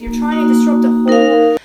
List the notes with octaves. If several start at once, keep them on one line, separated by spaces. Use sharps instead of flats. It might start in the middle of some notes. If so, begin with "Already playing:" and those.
Already playing: A#3 D#4 F#4
A#3 D#4 F#4
D#4 A#4 F5